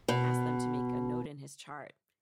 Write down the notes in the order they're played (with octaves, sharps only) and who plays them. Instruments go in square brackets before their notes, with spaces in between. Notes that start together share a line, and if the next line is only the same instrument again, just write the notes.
[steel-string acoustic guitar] B2